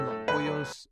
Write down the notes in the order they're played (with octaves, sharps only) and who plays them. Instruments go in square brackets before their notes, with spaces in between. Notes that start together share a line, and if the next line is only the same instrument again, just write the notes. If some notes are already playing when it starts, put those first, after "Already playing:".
Already playing: [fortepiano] A2 A4
A3
D2 B4
F#3